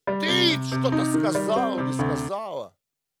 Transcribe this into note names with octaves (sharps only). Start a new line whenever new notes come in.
G3
C3
C3
C3
D#4
D#3
G3
C4
C3
D2